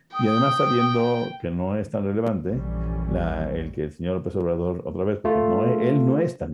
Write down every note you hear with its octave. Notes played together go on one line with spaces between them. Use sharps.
G5 D#6
A#1 F#2 D3 E3 G3 C#4
A3 F4